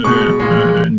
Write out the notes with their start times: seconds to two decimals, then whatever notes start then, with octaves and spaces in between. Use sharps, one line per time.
0.04 B2 G#3 C#6
0.39 A#2 G#3